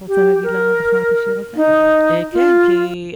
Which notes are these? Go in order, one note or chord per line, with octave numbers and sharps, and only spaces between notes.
G4
A#4
D#4
F4